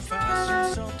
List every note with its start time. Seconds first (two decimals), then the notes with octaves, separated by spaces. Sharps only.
0.10 A4
0.28 F#4
0.47 F#4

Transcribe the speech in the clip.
face une sorte